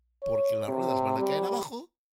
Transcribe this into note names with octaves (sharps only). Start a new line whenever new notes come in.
C#5
C3
G3